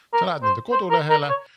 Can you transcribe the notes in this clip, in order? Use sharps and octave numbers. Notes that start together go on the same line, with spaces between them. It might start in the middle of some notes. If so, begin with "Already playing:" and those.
A#4
C5
C5
A#4
A#4
C#5